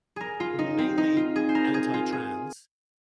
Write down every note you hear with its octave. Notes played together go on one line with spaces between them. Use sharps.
G#4 A#4
F4
D#4
C4
D#4
F4
G#4
C5
A#4
G#4
F4
G#4